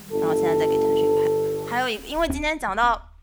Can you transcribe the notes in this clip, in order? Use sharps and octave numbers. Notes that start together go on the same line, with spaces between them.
G1 A4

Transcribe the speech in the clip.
然后现在在给腾讯拍。还有一个，因为今天讲到。